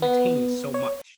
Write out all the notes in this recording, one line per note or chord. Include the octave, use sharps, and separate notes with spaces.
B3
C#5